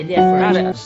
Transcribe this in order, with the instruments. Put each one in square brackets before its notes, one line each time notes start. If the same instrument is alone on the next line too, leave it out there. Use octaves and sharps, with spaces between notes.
[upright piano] F#3 F#5
F#3